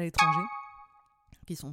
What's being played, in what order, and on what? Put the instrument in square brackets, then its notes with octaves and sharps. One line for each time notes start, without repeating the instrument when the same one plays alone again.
[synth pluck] G#5 C#6 D#6 C#7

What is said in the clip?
l'étranger qui sont